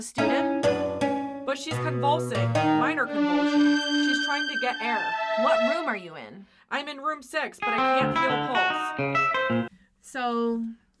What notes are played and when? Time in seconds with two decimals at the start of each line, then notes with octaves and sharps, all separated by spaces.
0.18 C#4 D#4 E4
0.63 F#2 D4 B4
1.01 C#4
1.71 B2
2.35 A#2
2.55 D#3 D#4
3.04 D4
3.43 G6
4.73 A5
5.09 E5
7.62 G#4
7.78 C4
8.01 D2
8.16 E4
8.30 D3
8.55 F#4
8.70 D#4
8.99 C#3
9.15 E5
9.34 C5
9.50 A#2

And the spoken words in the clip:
student? But she's convulsing, minor convulsions. She's trying to get air. What room are you in? I'm in room six, but I can't feel pulse. So,